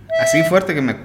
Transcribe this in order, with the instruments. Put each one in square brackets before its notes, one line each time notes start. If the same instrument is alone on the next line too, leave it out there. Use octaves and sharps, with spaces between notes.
[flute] E5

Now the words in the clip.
así fuerte que me...